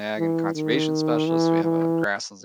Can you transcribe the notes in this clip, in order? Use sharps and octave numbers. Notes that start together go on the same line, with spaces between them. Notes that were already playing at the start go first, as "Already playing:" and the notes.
E3
D#3
E3
E3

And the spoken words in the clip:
ag and conservation specialists, we have a grasslands